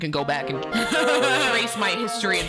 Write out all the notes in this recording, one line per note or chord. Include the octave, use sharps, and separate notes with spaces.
A#3
C3
D#3
F5
B3
C3
A#3
A4
A#3
F2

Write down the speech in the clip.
can go back and trace my history and